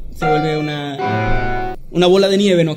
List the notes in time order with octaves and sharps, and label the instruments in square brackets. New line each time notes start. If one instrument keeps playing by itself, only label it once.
[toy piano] B4 C5 F#5 [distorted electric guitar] D5
[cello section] A2 C4 [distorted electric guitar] F#4 B5 [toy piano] G4 [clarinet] F#5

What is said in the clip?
se vuelve una, una bola de nieve, ¿no?